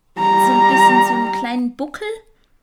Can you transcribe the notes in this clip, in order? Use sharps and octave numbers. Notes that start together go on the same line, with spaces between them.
G3 A#5